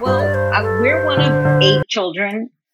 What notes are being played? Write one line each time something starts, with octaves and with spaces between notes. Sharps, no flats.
G2 C5
D5
C5
A4
C5
D3
D3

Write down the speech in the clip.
Well, uh, we're one of eight children.